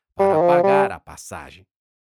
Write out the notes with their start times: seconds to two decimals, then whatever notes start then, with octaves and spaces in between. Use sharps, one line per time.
0.19 G3
0.33 D#3
0.41 F3
0.63 G3